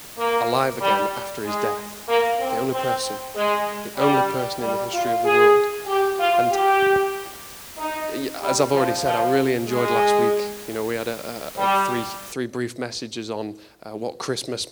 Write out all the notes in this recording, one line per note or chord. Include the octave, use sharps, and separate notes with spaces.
A#3
G3
G#3
A#3
C4
C4
G#3
G3
G3
F4
G#4
G4
F4
G4
D#4
G3
F3
F3
G#3
G3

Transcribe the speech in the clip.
alive again after his death. The only person, the only person in the history of the world. And as I've already said, I really enjoyed last week. You know, we had a, a, a three, three brief messages on uh, what Christmas